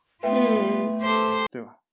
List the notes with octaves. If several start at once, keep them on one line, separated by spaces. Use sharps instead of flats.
A3 B3 F4 B4 E5 G5
G4 A4 C5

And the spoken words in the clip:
嗯，对吧？